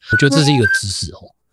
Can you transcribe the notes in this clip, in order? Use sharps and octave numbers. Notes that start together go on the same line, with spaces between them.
F#6
C#4
G#5
G6